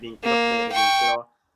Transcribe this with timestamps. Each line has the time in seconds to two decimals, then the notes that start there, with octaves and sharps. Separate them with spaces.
0.24 A#3
0.72 G5 C#6